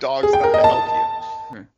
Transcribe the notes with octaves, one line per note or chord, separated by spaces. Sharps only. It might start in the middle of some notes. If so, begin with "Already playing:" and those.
G#4
G5
A#4
D#5
A5